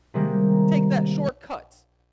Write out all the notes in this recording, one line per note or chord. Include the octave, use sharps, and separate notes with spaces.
C3 D#3 G3 G#3 A#3